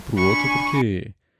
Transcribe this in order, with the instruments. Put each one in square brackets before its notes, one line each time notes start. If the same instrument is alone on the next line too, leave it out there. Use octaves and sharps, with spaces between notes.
[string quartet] D4 G#5 B5 [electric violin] C#6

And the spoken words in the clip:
para o outro, porque